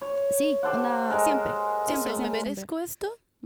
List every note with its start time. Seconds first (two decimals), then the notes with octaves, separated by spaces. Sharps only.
0.01 C#5
0.63 G4 A4 C5 F#5
1.10 G#3 A4 A#4